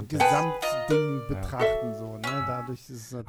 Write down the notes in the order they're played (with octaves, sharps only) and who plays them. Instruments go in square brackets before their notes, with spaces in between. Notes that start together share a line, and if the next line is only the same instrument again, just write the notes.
[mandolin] G#4 B4 [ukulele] F#5 G5 A5
[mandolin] F4 D#5 A#5
[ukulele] A#4 [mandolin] D5
[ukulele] F#4 A4 E5
[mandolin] C#4 E6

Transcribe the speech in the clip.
Gesamtding betrachten, so, ne? Ja. Dadurch ist es natürlich.